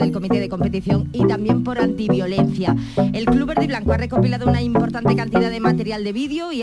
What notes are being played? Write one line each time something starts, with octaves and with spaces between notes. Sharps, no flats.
E3 B3 D4 A#4
B2 F#3 B3 F#4 A#4
E2 D3 F#3 A#3
E2 C#3 E3 A#3 D4
B2 G3 C#4 E4 G4
B2 F#3 B3 E4
F#3 C#4 F#4 B4
D3 G3 B3 F#4 B4
D3 G3 A#3 C#4 G4
A#2 A#3 C#4
C#3 G3 B3
E3 B3 F#4 A#4
D3 F#3 A#3 C#4
E2 D3 F#3
B2 G3 A#3
E2 C#3 F#3 B3
D3 F#3 A#3 C#4 E4
C#3 G3 A#3 D4 G4
F#3 B3 F#4 A#4
E3 B3 F#4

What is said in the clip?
del Comité de Competición y también por antiviolencia. El Club Verde y Blanco ha recopilado una importante cantidad de material de vídeo y